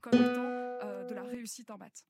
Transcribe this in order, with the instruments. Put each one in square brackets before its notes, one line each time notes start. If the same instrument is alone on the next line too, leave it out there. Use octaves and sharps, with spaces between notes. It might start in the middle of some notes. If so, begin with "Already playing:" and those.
[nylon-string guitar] B3